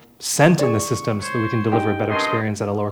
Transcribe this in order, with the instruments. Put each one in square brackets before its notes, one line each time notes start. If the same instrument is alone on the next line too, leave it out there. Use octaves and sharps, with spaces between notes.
[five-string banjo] G#4 D5 [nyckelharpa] C#6
[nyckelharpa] C5 C#5
[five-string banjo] G#3 D#4 G4 [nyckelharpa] G5
[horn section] G2 D#5 C6 [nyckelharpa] C#4 A#4